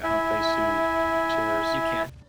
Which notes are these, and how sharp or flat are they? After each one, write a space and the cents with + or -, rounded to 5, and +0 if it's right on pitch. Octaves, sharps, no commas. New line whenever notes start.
E4 +0 E5 -15 G#5 +0